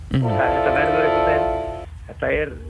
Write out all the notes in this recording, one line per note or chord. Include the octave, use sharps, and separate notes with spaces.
F3 E4 F4 A4 D5